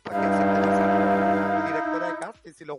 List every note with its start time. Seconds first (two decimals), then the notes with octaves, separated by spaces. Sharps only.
0.12 G2 D#4 E4 F5